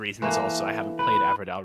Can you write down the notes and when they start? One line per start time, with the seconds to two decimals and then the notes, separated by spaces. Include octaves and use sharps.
0.22 E3 A3 A#3
0.99 B4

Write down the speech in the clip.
reason is also i haven't played everdell